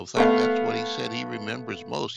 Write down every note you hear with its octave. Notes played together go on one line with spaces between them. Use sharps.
A3 B3 F5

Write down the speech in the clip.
In fact, that's what he said he remembers most.